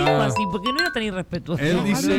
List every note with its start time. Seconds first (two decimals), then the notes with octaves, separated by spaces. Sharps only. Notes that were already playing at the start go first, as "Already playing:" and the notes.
0.06 A4 C5 E5 G5 A#5
0.36 B5
0.66 C#6
0.79 G6
0.86 F#6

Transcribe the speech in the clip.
dijo así, porque no era tan irrespetuoso. Él Habla dice.